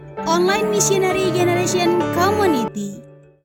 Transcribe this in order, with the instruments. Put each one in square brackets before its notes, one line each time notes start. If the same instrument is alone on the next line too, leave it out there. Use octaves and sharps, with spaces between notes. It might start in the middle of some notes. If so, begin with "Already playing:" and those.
[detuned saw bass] G3 [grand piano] A4
[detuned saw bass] F#3 [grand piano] A3
[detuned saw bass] G3 [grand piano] D#4
[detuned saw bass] F#3 [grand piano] A3
[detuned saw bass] D3 [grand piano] A4
[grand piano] A3
[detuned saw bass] C3 [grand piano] D#4
[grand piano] A3
[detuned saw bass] A#2 [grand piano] D4
[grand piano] F#3
A3
A4
[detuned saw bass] A2 [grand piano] D4
[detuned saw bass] G2 [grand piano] F#3
[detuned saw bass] F#2 [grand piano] A3
[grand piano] A4